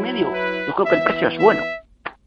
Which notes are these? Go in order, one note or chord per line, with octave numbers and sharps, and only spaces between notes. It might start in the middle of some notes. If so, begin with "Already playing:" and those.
Already playing: F#3 E4
B4
E3 B3 E4 E5
E5